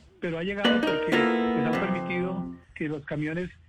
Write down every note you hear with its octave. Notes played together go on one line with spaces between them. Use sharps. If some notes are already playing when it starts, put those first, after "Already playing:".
A#3 B4 D5
D#4 A#4
A#3 B3 E4 F4 A4 A#4
F2 C3